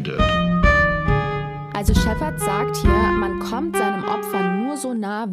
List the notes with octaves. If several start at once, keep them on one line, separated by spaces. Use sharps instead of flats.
F3 D#5
D#3 D5
D3 G#4
F3
D#3 B4
G#4
G3 F4
G4
G#4
G4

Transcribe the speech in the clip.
did. Also Shepard sagt hier, man kommt seinem Opfer nur so nah,